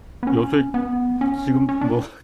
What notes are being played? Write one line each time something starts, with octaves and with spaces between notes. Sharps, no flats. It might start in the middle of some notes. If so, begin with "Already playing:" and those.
B3
C#4
B3
C#4
C#4
D4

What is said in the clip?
요새 지금 뭐